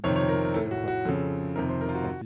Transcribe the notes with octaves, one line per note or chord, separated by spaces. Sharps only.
F2 C3 D#3 C#5
C#5
A#4
A2 A4
F#4
F#4
F2 C#3 A4
F2 C3 D#3 A#4
C5
A#4
F4
F#4